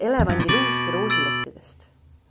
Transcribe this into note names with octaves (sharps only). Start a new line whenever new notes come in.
E2
F#2
A2
B2 D6 A6 D7 F#7
E6 A6 D7 F#7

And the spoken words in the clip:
elevandiluust ja roosilehtedest.